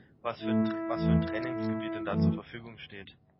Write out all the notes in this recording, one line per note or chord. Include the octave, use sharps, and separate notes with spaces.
A2 A3 E4
E2 E3 A3
A2 A3
F#2 E3 A3